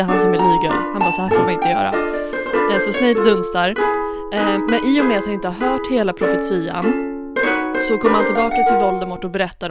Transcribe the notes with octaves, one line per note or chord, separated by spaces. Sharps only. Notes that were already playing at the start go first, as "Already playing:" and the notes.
D4 F#4 A4
A#5
D4 F4 B4
A5
D4 F4 A4 A5
G5
D4 F4 A4 D#5
D5
C5
C5
D4 F4 A4 B4
C5
C#5
F4 A4
E4 G#4 B4
D#4 G#4 B4
B4
E4 G#4 B4 C5
E4 G#4 B4
C#4 F4 A4 D5
C#4 F4 A4
C5
D#4 F#4 B4 C#5
C5
D4 G4 A#4 B4
C5
F5
F#5
F4 A#4